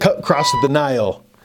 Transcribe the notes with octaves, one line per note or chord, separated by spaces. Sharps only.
B5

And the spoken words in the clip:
crossed the Nile,